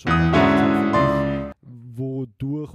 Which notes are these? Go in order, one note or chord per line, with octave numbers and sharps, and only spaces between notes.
E2 D#6
G#2 D3 C#4 E4 F#4
C#2 D5 C6